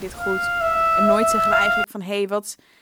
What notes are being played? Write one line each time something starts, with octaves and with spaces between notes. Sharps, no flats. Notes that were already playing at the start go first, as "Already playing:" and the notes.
F5
E5
E5
F5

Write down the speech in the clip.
dit goed. En nooit zeggen we eigenlijk van hé hey, wat,